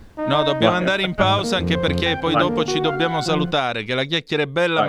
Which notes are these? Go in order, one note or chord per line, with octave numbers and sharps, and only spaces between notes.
D#4
G#2
A#3
F2
C5
F2
G5
D3
A#3
F#4
F5
F#5
F3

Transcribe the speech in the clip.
No, dobbiamo Vai. andare in pausa anche perché poi Vai. dopo ci dobbiamo salutare, che la chiacchiera è bella, Vai.